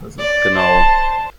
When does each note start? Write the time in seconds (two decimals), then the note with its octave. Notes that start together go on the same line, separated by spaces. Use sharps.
0.19 D5
0.54 C5 A5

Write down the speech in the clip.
Also. Genau.